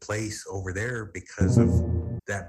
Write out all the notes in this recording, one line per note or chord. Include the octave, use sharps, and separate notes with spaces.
F#2
B2
A#2
F2
E2